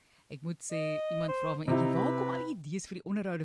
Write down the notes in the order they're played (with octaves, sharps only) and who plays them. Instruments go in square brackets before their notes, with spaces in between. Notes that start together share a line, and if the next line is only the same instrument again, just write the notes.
[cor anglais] D#5
C5
[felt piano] C3 E4 [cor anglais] D#4
[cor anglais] B4